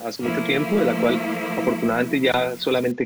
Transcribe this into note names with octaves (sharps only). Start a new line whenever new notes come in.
F3 A3 A#3 E4